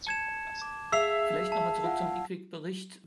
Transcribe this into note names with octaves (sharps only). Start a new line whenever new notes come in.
A5 G#6 C#7 E7
D6
G#4 E5 F5 E6 C7 F7
A5
F4 F5 F#5